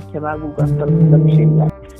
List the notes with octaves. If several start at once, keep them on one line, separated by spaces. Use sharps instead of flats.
D3
E3
D#3